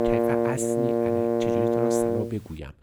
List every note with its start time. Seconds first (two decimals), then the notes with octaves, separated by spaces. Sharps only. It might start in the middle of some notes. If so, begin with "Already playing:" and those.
Already playing: A#2
0.58 A#2